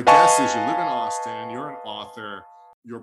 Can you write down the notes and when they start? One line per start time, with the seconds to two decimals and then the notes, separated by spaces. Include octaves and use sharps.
0.07 B4 D#5 F5 G#5 A5 C#6